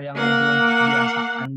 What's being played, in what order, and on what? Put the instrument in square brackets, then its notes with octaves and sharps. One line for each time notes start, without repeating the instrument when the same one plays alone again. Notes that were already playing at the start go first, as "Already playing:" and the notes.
[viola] A#3 F#5